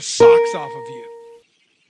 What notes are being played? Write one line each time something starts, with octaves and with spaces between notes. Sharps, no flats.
A#4